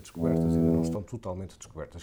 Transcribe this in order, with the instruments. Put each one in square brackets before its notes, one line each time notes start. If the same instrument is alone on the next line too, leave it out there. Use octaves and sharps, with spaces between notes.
[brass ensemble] E2